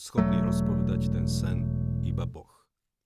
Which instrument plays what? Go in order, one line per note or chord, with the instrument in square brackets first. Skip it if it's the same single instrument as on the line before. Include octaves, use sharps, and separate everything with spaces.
[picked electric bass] E1 F#3 A3